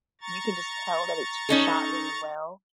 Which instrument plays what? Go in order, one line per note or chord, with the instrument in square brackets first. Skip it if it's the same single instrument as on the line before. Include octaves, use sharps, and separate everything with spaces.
[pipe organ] A#5 C#6 A6
[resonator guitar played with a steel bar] C#4 D#4 A4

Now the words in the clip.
you can just tell that it's shot really well